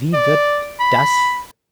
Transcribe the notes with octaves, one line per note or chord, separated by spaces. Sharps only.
D5
B5